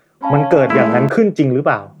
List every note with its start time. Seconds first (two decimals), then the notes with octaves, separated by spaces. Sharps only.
0.23 C#4 F5 A5 B5
0.70 G#3 A3 E4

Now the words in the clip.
มันเกิดอย่างนั้นขึ้นจริงหรือเปล่า